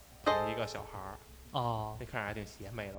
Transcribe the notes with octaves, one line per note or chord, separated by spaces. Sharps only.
G#4 A4 C5 D#5 A5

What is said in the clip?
捧着一个小孩儿，哦，那看着还挺邪魅的。